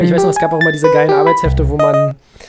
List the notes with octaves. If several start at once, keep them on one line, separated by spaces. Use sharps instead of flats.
F3
G4
G#5
A6
B4
G4
B5
C2
D#5
D#5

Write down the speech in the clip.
Ich weiß noch, es gab auch immer diese geilen Arbeitshefte, wo man